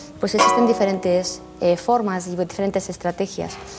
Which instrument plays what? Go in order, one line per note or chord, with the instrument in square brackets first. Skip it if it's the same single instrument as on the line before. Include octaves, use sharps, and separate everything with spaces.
[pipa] D#3 F#3 B5